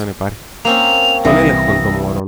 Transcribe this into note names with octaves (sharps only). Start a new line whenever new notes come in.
A#3 C4 C#4 F7
C2 E3 E5 D#6 A#6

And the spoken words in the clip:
αν υπάρχει. Τον έλεγχο των μωρών